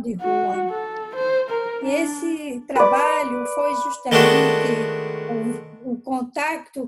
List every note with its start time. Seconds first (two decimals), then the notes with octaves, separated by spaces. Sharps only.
0.21 F#4
0.69 A4
1.15 C5
1.50 A#4
1.85 D4
2.76 B4 D5
4.12 D#3 G#3 A3 B3 D4 F#4